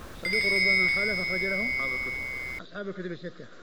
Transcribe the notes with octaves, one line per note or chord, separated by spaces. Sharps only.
C7
C#7
C7
C#7
C7